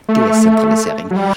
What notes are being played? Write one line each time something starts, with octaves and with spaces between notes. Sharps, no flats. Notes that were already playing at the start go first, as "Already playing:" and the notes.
A3
F#3
G3